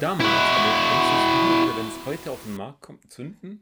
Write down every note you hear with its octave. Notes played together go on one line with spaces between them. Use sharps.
E4 F#4